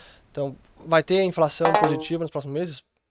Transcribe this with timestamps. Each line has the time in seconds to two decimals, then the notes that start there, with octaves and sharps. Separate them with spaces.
1.65 G3
1.74 G#3
1.84 D#3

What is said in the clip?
Então, vai ter inflação positiva nos próximos meses?